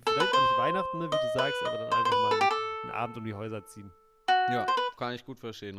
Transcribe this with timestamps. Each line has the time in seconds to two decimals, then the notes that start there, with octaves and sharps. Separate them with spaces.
0.07 A4
0.20 B4
0.33 C5
1.12 D#5
1.38 B4
1.65 D#5
1.91 C5
2.05 C5
2.12 B4
2.31 A4
2.41 G4
2.51 A4
4.28 F#4
4.68 C5
4.77 B4